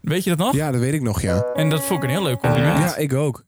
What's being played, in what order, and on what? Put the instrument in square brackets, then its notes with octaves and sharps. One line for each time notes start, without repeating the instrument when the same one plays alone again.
[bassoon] B2
C#4
[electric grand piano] D#2 [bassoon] D3